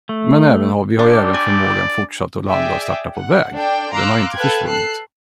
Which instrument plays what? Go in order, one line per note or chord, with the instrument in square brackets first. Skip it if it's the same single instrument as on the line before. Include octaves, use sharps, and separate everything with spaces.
[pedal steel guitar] A3
[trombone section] A1 G4 [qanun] D4
[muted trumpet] D5 [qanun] G#5
[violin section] G#4 D5 E5 G5
F#5
D4 A4 D5 G5
F5 A#5 C6 D6 E6 F#6
A4 B4 F5 G5 F#6 G#6
A4 F#6 C7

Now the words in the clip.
Men även har, vi har ju även förmågan fortsatt att landa och starta på väg. Den har inte försvunnit.